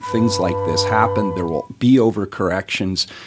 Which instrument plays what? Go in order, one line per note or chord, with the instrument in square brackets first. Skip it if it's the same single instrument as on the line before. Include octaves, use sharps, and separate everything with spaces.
[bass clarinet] G2 [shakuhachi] B5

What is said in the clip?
Things like this happen. There will be overcorrections,